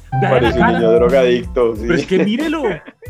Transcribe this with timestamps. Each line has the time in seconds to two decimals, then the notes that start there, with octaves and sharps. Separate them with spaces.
0.12 C3 G5
0.36 E2
0.51 E5
0.59 F3 F5
0.82 F3 E5
1.05 F3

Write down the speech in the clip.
Parece un niño drogadicto. sí. Pero es que mírelo.